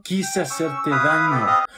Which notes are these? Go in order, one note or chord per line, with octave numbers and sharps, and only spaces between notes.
G5
C#4 C#6 E6
E4 B4 F5 D#6
B3 G4 A4
C4 D#5 F5 D#6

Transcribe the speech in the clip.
quise hacerte daño.